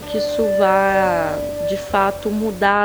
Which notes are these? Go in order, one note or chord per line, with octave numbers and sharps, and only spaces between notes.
D4
D4
C4
D4
D4
C4
D4
E4
D4
G3
F#3
B2
A2
G2
A2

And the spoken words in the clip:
que isso vá de fato mudar